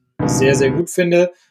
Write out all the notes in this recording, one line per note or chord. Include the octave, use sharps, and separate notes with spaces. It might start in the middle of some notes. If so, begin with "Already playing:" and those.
C#2 G2 B2 D#3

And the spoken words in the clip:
sehr, sehr gut finde.